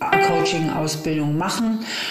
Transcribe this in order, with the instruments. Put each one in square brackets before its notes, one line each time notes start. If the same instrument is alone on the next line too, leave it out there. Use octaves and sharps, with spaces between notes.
[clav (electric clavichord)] G4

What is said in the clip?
Coaching-Ausbildung machen.